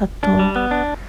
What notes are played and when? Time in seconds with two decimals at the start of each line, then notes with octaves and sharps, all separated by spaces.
0.23 D4
0.39 G3
0.56 B3
0.71 D4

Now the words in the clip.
あと